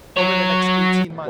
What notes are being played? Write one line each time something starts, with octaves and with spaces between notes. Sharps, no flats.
F#3 C#5